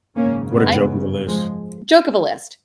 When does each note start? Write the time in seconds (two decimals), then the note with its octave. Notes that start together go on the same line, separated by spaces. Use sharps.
0.16 G#1 F#2 C#3 A#3 C#4
0.53 G#3 B3
1.26 F3 G#3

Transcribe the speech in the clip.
What a I- joke of a list. Joke of a list.